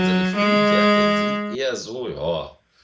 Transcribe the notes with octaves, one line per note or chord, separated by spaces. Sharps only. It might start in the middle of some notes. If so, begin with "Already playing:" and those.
Already playing: F#3
G#3